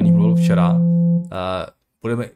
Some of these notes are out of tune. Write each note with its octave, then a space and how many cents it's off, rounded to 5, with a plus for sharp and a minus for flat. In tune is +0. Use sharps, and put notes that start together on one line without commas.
F3 -40